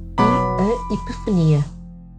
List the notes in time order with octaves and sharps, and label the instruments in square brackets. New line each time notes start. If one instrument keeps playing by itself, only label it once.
[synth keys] B1 B2 F#3 B3 [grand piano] B5 D6